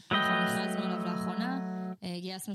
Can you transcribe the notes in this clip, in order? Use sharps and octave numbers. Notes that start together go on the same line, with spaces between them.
F#3 A3 B4 D#5 G5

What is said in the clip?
נכון, הכרזנו עליו לאחרונה. גייסנו